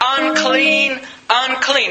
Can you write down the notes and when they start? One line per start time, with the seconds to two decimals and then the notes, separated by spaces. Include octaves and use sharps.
0.17 D#4 D#5
0.34 G#3 D#5
0.49 D#4 F5
0.65 G#3 D#5